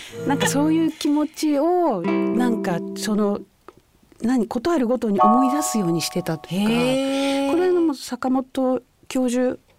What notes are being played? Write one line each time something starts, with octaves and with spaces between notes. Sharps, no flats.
A2 C3 E3 A#4
G3 E4
D#5 F#5 A5 C#6 D#6